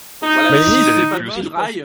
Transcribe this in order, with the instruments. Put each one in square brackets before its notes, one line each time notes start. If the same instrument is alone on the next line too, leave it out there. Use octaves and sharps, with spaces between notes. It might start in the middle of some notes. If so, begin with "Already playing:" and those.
[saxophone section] D#4